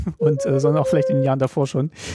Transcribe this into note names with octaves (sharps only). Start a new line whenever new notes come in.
A#4
C#5
C#5
A#4
C5
C5